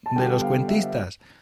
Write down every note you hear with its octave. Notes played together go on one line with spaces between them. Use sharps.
A5
D3 G3 B3 F4 G5
F5
E5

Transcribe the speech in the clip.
de los cuentistas,